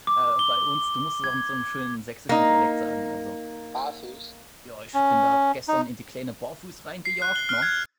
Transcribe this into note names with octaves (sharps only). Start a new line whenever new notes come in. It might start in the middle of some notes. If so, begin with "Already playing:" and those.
D6
G7
G#6
A#3 D#4
C#4
D#4
C7
F#6
G7
F6
G#6